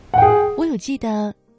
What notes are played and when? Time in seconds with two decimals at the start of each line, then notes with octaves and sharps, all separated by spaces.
0.14 F#5
0.18 G5
0.22 G#4